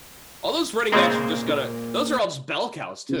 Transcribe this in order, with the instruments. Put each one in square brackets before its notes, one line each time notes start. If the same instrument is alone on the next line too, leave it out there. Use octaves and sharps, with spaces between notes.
[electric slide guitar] A#2 A#3 A#4 [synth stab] C#3 G#3 C4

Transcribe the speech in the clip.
All those running backs are just gonna; those are all just bell cows too.